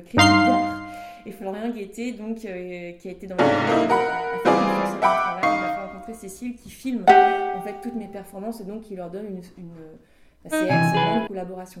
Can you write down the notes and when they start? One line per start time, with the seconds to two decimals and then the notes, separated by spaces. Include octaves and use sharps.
0.17 G2 D#4 F5 C6 C7
3.38 G#2 C3 A3 C#4 D4 F4
3.67 A#3 D#4 E4
3.90 A#4 F#5 B5
4.45 E3 G3 C4 F4 G#4 D5
5.02 E5 F#5 G5 B5 D6
5.43 D#4 F5 C#6 C7
7.08 G4 F#5
10.52 D#4
10.70 C3 E3 G#5
10.94 G#4 B4
11.06 E4